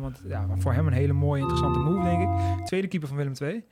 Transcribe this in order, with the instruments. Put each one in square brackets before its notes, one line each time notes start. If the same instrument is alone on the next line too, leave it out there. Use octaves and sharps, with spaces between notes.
[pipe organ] F#2
D#2 C3 E3 F4 A5 D#6
F#2 E4 F5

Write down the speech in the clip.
Want ja, voor hem een hele mooie, interessante move, denk ik. Tweede keeper van Willem II.